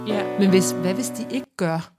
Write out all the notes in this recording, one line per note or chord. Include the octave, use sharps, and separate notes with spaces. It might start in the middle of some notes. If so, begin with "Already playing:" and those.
Already playing: B2 A4 A5
F#3 B3 D4
B2